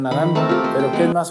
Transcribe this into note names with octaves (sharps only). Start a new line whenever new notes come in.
D#3 B5
A3 C4 A#4 A5
F4 G4
C5
G5
G#3 B3